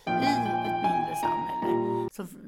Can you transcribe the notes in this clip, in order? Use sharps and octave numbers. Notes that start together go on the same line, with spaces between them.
A#2 F3 G5
G5
G#5
G5
G5
G#5
A#5
A#2 G3 A#5